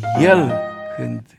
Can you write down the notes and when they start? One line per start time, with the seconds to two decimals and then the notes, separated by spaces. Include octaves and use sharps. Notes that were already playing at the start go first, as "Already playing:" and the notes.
0.03 F5
0.15 G#2 F3 G#3 F#5
0.38 G5
0.49 D#5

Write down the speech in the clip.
El, când